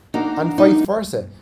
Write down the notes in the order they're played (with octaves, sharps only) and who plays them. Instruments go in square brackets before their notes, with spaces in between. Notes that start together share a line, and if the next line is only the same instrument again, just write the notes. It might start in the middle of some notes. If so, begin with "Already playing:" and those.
[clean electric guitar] A#3 D4 F#4 A#4 [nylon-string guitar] D#4
[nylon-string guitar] D#4